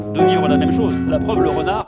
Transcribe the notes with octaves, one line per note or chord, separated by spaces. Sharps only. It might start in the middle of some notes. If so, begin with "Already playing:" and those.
Already playing: G#2
F3 F#4
F2
B2
C#2
C#3 F#4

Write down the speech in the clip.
de vivre la même chose. La preuve, le renard,